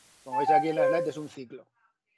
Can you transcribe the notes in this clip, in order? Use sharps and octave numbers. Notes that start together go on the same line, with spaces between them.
A5
G5
C5